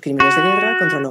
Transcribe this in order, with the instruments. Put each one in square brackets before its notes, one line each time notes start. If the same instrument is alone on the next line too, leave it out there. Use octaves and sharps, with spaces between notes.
[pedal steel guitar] F#4